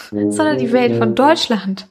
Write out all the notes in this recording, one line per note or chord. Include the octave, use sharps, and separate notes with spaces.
G#2
C3
A#2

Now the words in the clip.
sondern die Welt von Deutschland.